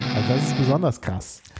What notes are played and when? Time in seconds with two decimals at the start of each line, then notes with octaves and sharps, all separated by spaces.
0.01 C#2 B2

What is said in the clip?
Also das ist besonders krass.